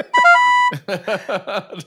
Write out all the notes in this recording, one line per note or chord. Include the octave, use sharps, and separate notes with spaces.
B5
F5
B5